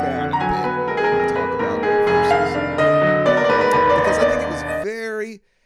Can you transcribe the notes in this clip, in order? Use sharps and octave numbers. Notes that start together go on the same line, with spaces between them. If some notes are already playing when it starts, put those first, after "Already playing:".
Already playing: F2 D4 F#5
D3
A#5
F#3 G#5
B3 B4
G#3 A#4
G#4
A#4
F2
A#4
A#3 B4
G#2 A#4
G#3 G#4
F1 G#4
D#3 F5
D4
D3 D#5
F#3
B3 D5
A#4
D5
G#2 B4
B4
D#2 B4
D5
D#2
D#5
B3 D5
D4
D#5